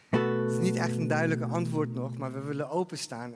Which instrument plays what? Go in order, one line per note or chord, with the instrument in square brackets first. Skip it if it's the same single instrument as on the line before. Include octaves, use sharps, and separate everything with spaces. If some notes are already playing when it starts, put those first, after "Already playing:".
[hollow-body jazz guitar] B2 A3 B3 F#4 A4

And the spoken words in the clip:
Het is niet echt een duidelijke antwoord nog, maar we willen openstaan.